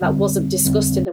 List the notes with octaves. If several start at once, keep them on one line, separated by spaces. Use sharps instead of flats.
F2 D3 G3 C4
F2 D3 G3 C4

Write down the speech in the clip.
that wasn't discussed in the